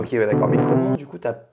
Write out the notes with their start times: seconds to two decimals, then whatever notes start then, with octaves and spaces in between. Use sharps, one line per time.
0.32 B2 D3
0.46 C3 E3
0.58 B2 D3
0.72 C3